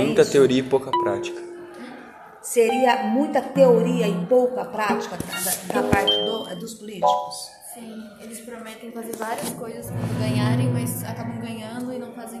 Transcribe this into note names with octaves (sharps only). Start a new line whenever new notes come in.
F4 B5
G5
F3
A#3 G#4
F6 A#6 C#7
G#2 B3
G7
C5 D5 F#5 G#5 B5
A1 B2 F3 B3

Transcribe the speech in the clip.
Muita isso? teoria e pouca prática. Seria muita teoria e pouca prática da, da- da parte do- dos políticos? Sim, eles prometem fazer várias coisas quando ganharem, mas acabam ganhando e não fazem